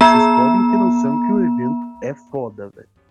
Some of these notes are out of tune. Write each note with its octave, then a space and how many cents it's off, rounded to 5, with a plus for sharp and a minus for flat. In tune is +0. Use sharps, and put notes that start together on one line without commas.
B3 -45 A#5 +45